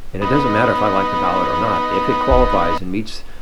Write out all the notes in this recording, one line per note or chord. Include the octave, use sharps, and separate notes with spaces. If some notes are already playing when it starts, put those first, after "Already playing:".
B3 D#4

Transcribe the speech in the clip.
And it doesn't matter if I like the ballot or not. If it qualifies and meets